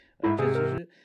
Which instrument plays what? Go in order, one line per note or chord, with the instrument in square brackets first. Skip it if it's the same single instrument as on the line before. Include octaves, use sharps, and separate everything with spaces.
[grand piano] G#2 [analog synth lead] E4
[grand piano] C3 [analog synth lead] G#4
[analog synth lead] A#4